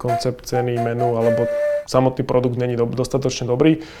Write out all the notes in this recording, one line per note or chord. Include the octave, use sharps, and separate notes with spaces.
F5
G5
F5
F5
D5